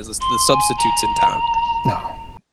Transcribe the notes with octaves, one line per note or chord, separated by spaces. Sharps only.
C6
G#5
A#5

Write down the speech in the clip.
The, the substitutes in town. No.